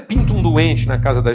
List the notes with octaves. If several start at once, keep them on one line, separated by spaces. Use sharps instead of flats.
G1 A#2